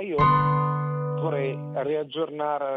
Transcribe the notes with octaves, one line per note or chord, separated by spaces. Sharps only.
D3 B3 D4 C6